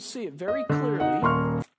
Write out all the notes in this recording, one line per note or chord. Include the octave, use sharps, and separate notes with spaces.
D#5
D3
D#4 F#5
D#1 A#3 C6 C#6 F6